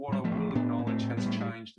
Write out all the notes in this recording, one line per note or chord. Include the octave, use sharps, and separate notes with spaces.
A2 G3
F3 A3
A1
A2 B3 D4
A2
A3 C4
A2
G3 B3
A2
G3